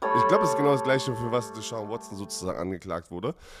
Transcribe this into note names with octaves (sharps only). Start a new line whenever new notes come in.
G3 A3 A4 C#5